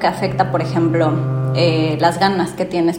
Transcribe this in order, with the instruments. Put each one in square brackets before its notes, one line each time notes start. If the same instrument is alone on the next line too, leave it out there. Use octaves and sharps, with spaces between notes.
[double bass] C3 D#3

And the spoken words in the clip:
que afecta, por ejemplo, eh, las ganas que tienes,